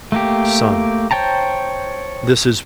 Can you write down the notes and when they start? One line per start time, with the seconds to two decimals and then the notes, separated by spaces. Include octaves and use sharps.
0.12 A3 A#3 G4
1.11 C5 C#5 G5 A5 A#5